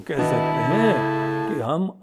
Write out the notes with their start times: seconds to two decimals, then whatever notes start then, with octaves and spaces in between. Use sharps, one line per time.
0.19 B2 D#3 D4 E4 A5
0.70 A2 C#3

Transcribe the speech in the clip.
कह सकते हैं कि हम